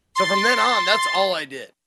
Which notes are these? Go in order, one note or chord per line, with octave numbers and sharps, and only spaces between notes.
C6 A6